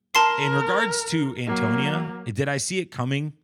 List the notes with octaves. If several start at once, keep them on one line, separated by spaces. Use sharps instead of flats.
A#4 A5 C6 C7
F#3 A#3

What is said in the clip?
in regards to Antonia, did I see it coming?